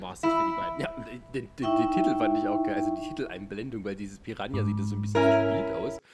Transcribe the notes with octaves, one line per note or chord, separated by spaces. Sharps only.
E4
D#4 E4 E5 G5 C#6
G#2
C#4 E4 A#4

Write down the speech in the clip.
war es das für die beiden. Ja, den, den, den Titel fand ich auch geil, also die Titeleinblendung, weil dieses Piranha sieht das so ein bisschen verspielt aus.